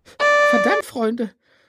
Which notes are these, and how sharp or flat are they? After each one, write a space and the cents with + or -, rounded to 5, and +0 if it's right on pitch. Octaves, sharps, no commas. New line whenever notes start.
D5 -5